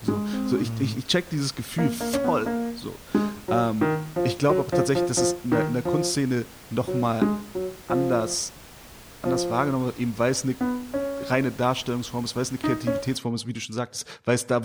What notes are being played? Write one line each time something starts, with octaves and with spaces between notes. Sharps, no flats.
G#3
A#3
A#3
C#4
B3
A#3
G#3
F#3
D#3
F3
F#3
F3
F3
F3
D#3
F3
F#3
G#3
F#3
F3
F3
B3
C#4
D#4
C#4